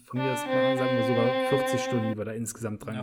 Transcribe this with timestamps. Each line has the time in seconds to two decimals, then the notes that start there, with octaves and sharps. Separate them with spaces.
0.18 D4
0.48 C4
0.79 C4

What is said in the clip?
Von mir ist mal, sagen wir sogar 40 Stunden, die wir da insgesamt dran ja.